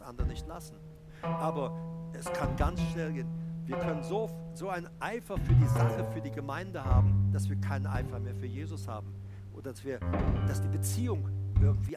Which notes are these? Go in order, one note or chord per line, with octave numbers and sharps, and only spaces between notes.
D#3
E3
F3
F3
F3
E3
F3
E3
E3
B2
A2
A#2
A2
F#2
G2
G2
F2
G2
F#2
G#2
G2
G2